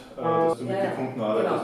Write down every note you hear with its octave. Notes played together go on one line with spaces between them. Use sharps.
E3